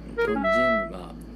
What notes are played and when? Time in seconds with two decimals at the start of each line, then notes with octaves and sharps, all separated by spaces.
0.18 A#4
0.27 G#4
0.35 C#4
0.44 E5